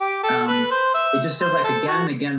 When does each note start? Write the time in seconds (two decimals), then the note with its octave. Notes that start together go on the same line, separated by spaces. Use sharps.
0.01 G4
0.24 A4
0.48 B4
0.71 C5
0.94 E5
1.41 C5
1.64 A4
1.88 F#4